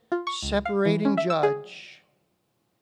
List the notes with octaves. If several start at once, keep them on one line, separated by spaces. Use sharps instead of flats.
F4
C#6
C#2
F5
E3
C#4
E5
E6
G#4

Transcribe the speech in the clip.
separating judge,